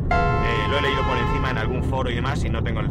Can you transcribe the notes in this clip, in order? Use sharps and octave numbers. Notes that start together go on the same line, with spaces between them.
G#4 A4 B4 F5 C6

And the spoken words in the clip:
eh, lo he leído por encima en algún foro y demás y no tengo el